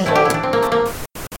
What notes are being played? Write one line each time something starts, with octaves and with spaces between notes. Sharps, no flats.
A2 F3 A3 E4
G4
E4
D4
C4
A#3
A3
A#3